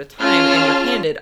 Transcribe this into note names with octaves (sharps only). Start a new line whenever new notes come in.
C#4 F4 G#4 A5 F6